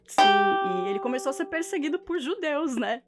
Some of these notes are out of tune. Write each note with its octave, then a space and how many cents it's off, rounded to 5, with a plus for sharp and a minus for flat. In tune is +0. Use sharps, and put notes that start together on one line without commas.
G4 -5